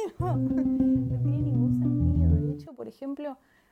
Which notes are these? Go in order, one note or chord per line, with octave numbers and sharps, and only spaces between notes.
B2
C4
C4
C4
C4
B2
B2
D4
B2
B3
B2
D4
E2
E2
D3